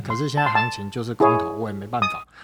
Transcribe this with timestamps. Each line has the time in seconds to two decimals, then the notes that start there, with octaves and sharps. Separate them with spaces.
0.10 C6
0.37 A5
0.46 C6
0.55 A5
1.20 E4 G#4 C#5
2.02 D#6